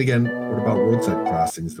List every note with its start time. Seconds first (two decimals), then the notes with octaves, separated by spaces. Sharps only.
0.08 G#4
0.25 B2 D5
0.41 D5
0.59 B4
0.75 B4
0.92 A2 A4
1.09 A4
1.26 F#5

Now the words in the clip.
again, what about roadside crossings